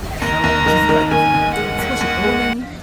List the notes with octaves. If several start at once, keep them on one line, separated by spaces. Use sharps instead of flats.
D#2 A#5
D#2
D#3
D#3
D#3 G#5
D#2
G#3 F#5
D#2
D#2
G#3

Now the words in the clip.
あの気遣いですよね。少し多めに